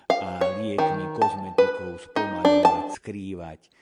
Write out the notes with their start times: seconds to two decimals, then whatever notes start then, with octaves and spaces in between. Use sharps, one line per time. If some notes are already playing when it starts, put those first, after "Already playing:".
0.10 F5
0.41 C#5
0.78 D#3
1.22 A5
1.58 B4
2.16 D#4
2.45 D4
2.65 A5